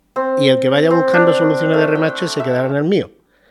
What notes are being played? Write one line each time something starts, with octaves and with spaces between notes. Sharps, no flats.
C4
C4
D4
A3
G5
E5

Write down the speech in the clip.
y el que vaya buscando soluciones de remache se quedará en el mío.